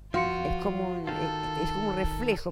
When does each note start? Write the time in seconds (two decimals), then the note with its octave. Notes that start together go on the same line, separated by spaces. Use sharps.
0.14 F3 F4 F#4 F5 C6 C#7
1.07 D#3 F4 A4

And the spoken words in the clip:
Es como un eh, es como un reflejo.